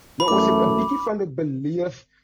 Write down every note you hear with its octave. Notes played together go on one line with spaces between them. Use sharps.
B5
F#2 E3 A3 D6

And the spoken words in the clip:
Nou ons het 'n bietjie van dit beleef